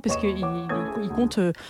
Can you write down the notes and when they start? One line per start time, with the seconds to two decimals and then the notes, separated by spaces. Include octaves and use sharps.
0.08 D#2 C#5 D#5 C#6 E7
0.42 C#5 F#5 D6
0.69 A3 C#4 E4 C#5 D#6 G#6
0.88 G#4
1.10 D2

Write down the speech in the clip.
parce qu'il il compte euh,